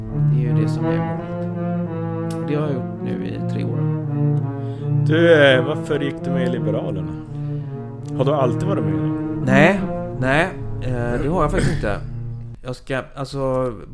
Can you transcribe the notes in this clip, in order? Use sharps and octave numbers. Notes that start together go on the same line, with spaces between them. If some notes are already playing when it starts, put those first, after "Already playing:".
Already playing: A2
D3
A#2 D#3
E3
A2 F3
F3
A2 E3
A2 F3
F#3
A#2 F3
D#3
A#2 D3
C#3
A#2 D3
E3
A2 E3
E3
A2 F3
D#3
A#2 D#3
D3
A#2 C#3
D3
A#2 D#3
A2
G3
A#2 F3
C#3
A2
D3
A2 D3
A#2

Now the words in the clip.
Det är ju det som är målet. Och det har jag gjort nu i tre år då. Du, eh, varför gick du med i Liberalerna? Har du alltid varit med i dem? Nej, nej. Eh, det har jag faktiskt inte. Jag ska, alltså,